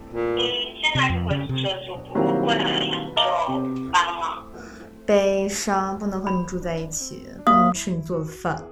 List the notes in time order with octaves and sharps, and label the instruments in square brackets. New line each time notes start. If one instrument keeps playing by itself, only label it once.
[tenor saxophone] A#2
[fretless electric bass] C3
F2
C#3
C3
[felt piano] D#3 F#3 G3 A#3 C4 E4
D#5 F5 A5 A#5 D6
C3
[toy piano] B5
[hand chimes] A#3 F5 [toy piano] D#6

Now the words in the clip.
嗯，现在是回宿舍住，不过过两天就搬了。悲伤，不能和你住在一起，不能吃你做的饭。